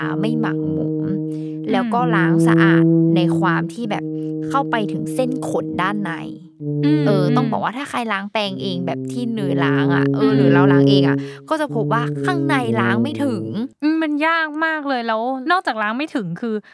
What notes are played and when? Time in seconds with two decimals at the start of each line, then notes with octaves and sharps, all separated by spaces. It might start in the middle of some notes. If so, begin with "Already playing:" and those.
Already playing: D#3
1.99 E3
3.84 D#3
6.61 D3
8.46 C3
9.38 C#3
10.31 C#3
11.69 D3
12.15 C#3
12.62 A#2
13.08 A2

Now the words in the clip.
ไม่หมักหมมแล้วก็ล้างสะอาดในความที่แบบเข้าไปถึงเส้นขนด้านในมเออ ต้องบอกว่าถ้าใครล้างแปรงเองแบบที่เนยล้างอะเออหรือมเราล้างเองอะก็จะพบว่าข้างในล้างไม่ถึงอืมมันยากมากเลยแล้ว นอกจากล้างไม่ถึงคือ